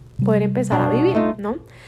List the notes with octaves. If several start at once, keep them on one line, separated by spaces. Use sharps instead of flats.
C3 G3
B2 D4
A3 D#4 F4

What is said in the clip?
poder empezar a vivir, ¿no?